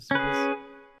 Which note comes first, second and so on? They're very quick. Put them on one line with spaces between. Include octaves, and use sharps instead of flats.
C#4 B4 G#4